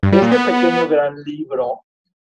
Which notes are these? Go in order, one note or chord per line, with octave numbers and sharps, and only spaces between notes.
G2
G3
A#2
B3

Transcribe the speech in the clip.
este pequeño gran libro